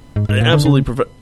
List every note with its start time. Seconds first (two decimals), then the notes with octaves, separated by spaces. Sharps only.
0.16 G#2
0.29 G#2
0.41 A#2
0.53 D3
0.65 C#3